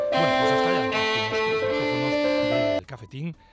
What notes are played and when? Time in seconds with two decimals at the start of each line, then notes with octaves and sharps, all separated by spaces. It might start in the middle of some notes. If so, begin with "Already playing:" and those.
Already playing: C5 D5
0.12 C4 E5
0.23 D5
0.32 C5
0.42 A4
0.92 A3
1.32 A3 A4
1.52 A4
1.62 C5
1.71 D4
2.12 D5
2.24 C5
2.38 D5
2.51 E5